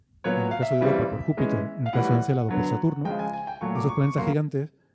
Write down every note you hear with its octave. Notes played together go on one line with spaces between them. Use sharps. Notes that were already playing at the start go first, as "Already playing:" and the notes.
A#2 F#3 B3 C#5
F5
E5
C#3 E3 G3 C4
E3 G#3 C#4
F5
A2 E3 G3 F#5
D3 F#3 B3
C#3 F3 G#3 G5
G#5
G#5
G5
A#2 F#3 A3 C#6
D6
C#6
C#6
C#3 F#3 A#3 C6